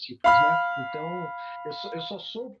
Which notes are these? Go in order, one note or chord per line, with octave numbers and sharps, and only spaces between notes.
F5 B5 F6